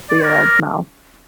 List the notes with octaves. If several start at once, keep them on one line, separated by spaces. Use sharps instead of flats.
D5
A#4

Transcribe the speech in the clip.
three year old's mouth.